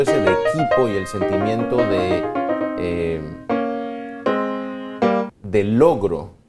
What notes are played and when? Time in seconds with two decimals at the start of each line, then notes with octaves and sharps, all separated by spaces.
0.07 D#4 G4
0.27 A#4 C#5
0.45 D#5
0.59 F5
0.71 C5 D#5
1.21 D#4 G4
1.33 D#4
1.41 C#4 F4
1.59 A#3 C#4
1.78 C4 D#4
1.91 D#4
1.97 C#4 F4
2.10 D#4 G4
2.23 F4 G#4
2.35 C#4 F4
2.49 C4 D#4
2.61 C4 D#4
3.49 A#3 C#4
4.26 G#3 C4
5.02 G3 A#3